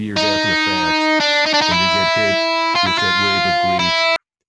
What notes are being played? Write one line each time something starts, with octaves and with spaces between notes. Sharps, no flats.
D#4
D4
D#4
D4
D#4
E4
F4
E4
F4
E4